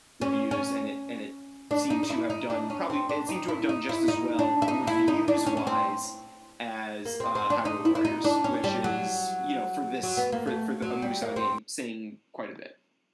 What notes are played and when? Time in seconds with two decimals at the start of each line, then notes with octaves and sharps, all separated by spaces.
0.21 C#4
0.51 C#4
1.71 D4
1.90 D#4
2.03 D#4
2.10 E4
2.30 D#4
2.50 D4
2.70 C#4
2.90 C4
3.09 D4
3.29 D#4
3.48 E4
3.69 D#4
3.89 E4
4.08 D#4
4.39 D4
4.62 E4
4.68 D#4
4.87 E4
5.08 D#4
5.28 D4
5.46 C#4
5.57 C#4
5.67 C4
7.05 A#3
7.20 C4
7.35 C4
7.50 D4
7.65 D#4
7.85 E4
7.95 E4
8.05 D#4
8.24 D4
8.44 C#4
8.64 G3
8.84 F#3
10.03 F#3
10.17 B3
10.32 A#3
10.47 A3
10.82 F#3
11.02 G3
11.22 A#3
11.36 C4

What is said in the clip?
reviews, and it and it seemed to have done probably it seemed to have done just as well reviews wise as uh, Hyrule Warriors, which is you know for this for for the, a Musou game saying quite a bit.